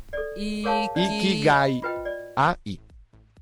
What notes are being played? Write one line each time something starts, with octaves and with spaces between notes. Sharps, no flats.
A4 D5
G#4 A#4 C#5 F5 A5
C#4 D5 E5 A5
D#5 B5
F4 F#4 B4 C5 D#5 G5
D5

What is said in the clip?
iki, Ikigai. A-I.